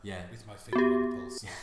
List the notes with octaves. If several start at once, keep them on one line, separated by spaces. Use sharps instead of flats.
B3 F#4 G4